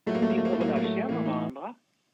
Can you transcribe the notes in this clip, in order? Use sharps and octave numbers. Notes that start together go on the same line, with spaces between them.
A2 F#3 A3
A#3
A3
A#3
A3
A#3
A3
A2 F#3 A#3
A3
A#3
A3
A2 E3 A#3
D#4